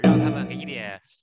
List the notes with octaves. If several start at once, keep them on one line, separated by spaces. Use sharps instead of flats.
B1